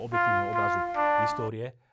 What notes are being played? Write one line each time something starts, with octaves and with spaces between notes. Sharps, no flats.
F4
F4
D4